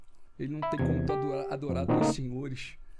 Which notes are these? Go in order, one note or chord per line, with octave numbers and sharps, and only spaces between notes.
E5 B5
E2 C3 G#6
G4
F2
A#2 D#3 C4 D4 D#4 F#4
C#3 A3 A#3 D#4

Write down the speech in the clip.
Ele não tem como tu adorar, adorar dois senhores.